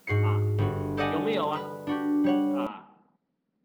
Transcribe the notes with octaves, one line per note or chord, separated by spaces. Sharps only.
G#2 F#4 C7 C#7
G1 F#4
G4 A4 D5 D#5 F#5 G#5
B4
D4 F#4 G4
G3 C#5 F#5